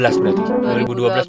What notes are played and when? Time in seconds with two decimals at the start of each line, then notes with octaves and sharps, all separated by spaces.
0.08 F#3
0.22 G3
0.36 A3
0.50 B3
0.65 A3